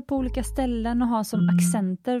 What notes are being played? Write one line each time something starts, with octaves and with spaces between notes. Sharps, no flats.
G#1
F3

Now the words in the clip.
på olika ställen och ha som accenter